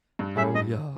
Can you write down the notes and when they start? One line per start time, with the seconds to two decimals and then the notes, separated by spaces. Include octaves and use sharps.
0.19 G2
0.37 G3 C#4 G#4 E5
0.55 G2 D#5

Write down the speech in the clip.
Oh ja.